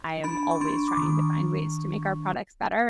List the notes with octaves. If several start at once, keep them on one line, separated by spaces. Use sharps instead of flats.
D4 B5
C#6
D4 C6
D6
D#3 C#6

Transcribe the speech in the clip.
I am always trying to find ways to make our products better.